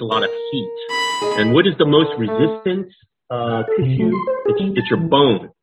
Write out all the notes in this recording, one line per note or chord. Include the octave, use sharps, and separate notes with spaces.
A#4
B5
D#4 G#4
D3
A3
F#5
A4
C3
A3
C6
C5
G#4
G3
A5
E3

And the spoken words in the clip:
a lot of heat. And what is the most resistant uh, tissue? It's it's your bone.